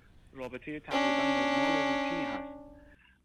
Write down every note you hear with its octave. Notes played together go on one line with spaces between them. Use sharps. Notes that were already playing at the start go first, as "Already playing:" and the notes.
C#4 D4